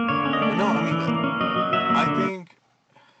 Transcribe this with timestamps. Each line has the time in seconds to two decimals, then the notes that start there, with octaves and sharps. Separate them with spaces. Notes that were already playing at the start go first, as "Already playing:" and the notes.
Already playing: A#3
0.09 D3 C#5
0.26 C#4
0.33 D#5
0.42 A3 D5
0.59 C#4
0.75 E3
0.91 E3
1.08 A#3
1.24 C#4
1.41 F#3 D#5
1.56 F#3
1.73 F#3 E5
1.90 A#3
2.06 D3